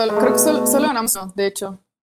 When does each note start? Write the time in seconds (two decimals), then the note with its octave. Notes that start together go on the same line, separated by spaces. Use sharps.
0.09 G#3
0.16 A3
0.23 B2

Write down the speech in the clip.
creo que solo, solo ganamos, no, de hecho.